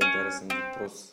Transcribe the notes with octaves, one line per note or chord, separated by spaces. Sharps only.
C#4
C4